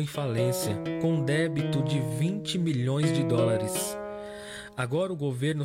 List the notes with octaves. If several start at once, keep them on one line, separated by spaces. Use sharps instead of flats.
G#3
F#3
E3
E3
D#3
E3
F#3
G#3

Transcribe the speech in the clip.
em falência, com débito de 20 milhões de dólares. Agora o governo